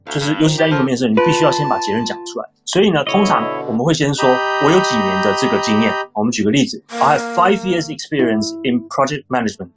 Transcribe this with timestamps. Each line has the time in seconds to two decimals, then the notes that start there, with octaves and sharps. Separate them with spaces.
0.07 D2 F5
0.19 G2 G5
0.43 D#3 F3 A#5
0.58 G3 G4
0.71 F3 C4 A4 G#5
1.17 F4 B4 A5
3.07 B2 D3 E4 C#5 D#5
4.19 G4 D#5 A#5 B5 G6
6.91 A#3
8.19 E4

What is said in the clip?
就是，尤其在英文面试，你必须要先把结论讲出来。所以呢，通常我们会先说，我有几年的这个经验。我们举个例子，I have five years experience in project management。